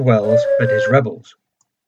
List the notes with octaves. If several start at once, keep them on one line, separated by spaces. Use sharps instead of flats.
C#5
D5
C#5
C5